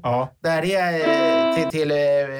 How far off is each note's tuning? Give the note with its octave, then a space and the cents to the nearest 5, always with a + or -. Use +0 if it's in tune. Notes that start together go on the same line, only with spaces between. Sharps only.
C4 +0 E4 +0